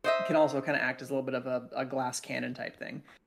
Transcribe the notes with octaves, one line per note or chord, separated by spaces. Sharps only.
C5 D#5 E5